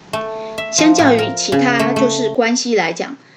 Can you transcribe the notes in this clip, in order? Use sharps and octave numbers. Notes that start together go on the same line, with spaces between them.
A3
E5
F3
A2
A#4
C#3
A3
A3